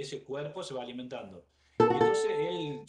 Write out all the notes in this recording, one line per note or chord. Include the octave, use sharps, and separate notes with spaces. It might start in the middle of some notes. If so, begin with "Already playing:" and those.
A4
F#4
A4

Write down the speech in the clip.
ese cuerpo, se va alimentando. Y entonces él